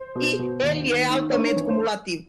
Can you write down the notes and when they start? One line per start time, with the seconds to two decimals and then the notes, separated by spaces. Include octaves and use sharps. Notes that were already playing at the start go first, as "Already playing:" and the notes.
Already playing: C5
0.15 B2
0.39 B2
0.62 D#2
0.86 D#3
1.10 D#3
1.33 G2 C#5
1.56 E3
1.69 C5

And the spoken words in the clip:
e ele é altamente cumulativo.